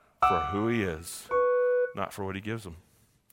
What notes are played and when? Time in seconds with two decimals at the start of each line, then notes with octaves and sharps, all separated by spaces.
0.22 F#5 D6 E6
1.31 B4 C#6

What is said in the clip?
for who he is, not for what he gives him.